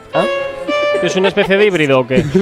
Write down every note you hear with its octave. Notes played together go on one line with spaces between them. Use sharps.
C#5
D5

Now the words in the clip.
¿Ah? ¿Que ¿Es una especie de híbrido o qué?